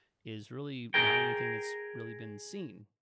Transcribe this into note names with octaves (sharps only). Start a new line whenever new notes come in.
G#4 A#4 G5